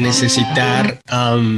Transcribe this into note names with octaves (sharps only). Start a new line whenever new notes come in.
B2
C4
C3 G5
D#2 G#5
A#3 G#4
G#3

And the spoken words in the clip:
necesitar,